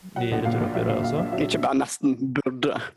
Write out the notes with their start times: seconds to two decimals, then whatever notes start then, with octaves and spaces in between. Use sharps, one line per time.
0.16 F#3 F#5
0.31 A#1
0.45 A#2 F5
0.60 A#1
0.75 F#3 E5
0.89 A#1 F5
1.03 A#2 F5
1.17 A#1 E5
1.32 F#3 E5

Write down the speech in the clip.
i returoppgjøret også. Ikke bare nesten burde.